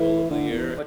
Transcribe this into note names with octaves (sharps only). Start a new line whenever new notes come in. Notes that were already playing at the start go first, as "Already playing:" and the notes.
Already playing: E3
D3
E2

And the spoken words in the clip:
goal of the year. What